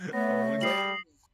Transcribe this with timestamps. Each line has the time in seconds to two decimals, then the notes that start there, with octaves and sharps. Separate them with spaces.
0.13 A3 B3 C#5 A#6
0.61 G3 D#6 C7 F#7